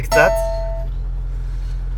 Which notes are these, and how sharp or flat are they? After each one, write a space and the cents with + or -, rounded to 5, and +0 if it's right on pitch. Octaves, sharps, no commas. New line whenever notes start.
E5 +5 A5 +40